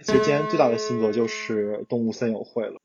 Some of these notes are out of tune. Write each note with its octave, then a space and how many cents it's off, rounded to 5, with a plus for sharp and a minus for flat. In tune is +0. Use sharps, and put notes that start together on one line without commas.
A3 -45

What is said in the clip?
其实今年最大的新作就是《动物森友会》了。